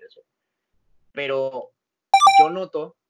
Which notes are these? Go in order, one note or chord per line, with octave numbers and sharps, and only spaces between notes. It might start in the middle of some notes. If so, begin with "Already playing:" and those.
G5
D6
G5